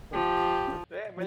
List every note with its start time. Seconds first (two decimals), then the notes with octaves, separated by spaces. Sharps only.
0.13 F3 G4